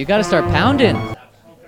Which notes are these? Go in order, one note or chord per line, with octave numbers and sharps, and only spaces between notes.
F3
G2
A#2
A2
C#6